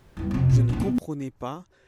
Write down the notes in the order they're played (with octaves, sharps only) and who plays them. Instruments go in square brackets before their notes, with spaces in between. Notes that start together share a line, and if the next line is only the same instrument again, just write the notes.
[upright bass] G1 E2
F2 C3
A#2 D3
D1 D4
B3 C4